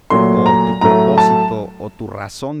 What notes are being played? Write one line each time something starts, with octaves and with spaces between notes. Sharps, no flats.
A#2 F#3 A3 C6
A#5
A2 F#3 A3 A#5
A5